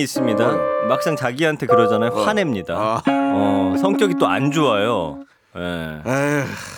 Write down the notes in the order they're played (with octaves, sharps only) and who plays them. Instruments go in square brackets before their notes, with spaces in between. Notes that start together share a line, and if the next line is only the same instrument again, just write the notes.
[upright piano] C#4 D#4 [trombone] C5 [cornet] D5
[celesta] B4 F5 D6
[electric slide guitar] C#4 C#5 F5 G#5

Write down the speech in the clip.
있습니다. 뭐예요? 막상 자기한테 그러잖아요. 화냅니다. 아. 어, 성격이 또안 좋아요. 예. 에휴,